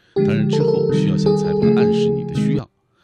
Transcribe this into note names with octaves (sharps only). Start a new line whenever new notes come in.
D3 F3 G#3 G4
A4
A#4
A4
C3 D#3 G3
G#4
G#4
C#3 F3 A3 G#4
G#4
C3 D#3 G#3